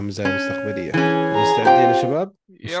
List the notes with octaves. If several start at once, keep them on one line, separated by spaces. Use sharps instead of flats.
C#4
E3 C#4 G#4
G#4 A#5
C4 F4 G4 G5